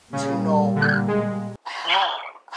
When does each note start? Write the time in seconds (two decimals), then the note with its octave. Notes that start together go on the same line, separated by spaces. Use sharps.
0.12 A#2 C#3 G3 A#3
0.76 D3
1.08 G#3